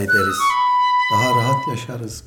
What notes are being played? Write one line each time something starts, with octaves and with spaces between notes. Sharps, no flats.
F#6
E6
D#6
C#6
B5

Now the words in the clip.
ederiz. Daha rahat yaşarız,